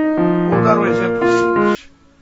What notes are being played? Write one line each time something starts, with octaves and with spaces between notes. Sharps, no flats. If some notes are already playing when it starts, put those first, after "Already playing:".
Already playing: D#4
F3
A#2
A#3
F4
G#3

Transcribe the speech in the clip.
Vou dar um exemplo simples.